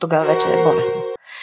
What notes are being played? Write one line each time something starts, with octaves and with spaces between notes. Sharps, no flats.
F#4 A#4 C5